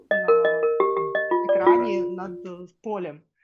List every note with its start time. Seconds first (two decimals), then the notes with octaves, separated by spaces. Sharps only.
0.11 D#5
0.28 A#4
0.45 D#5
0.63 A#4
0.80 G4
0.97 G4
1.15 D#5
1.31 F4
1.49 D5
1.66 F4